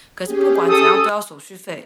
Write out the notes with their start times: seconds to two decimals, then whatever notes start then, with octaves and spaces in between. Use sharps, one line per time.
0.23 C#4 G4 G#4
0.69 A4 D#6